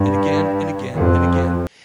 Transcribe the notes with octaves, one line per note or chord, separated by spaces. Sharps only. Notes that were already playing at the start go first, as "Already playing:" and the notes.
Already playing: G2
F2